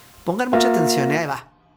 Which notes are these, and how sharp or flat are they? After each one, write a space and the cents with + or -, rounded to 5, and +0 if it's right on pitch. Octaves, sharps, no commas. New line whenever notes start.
A#3 +0 F4 +40 E5 +25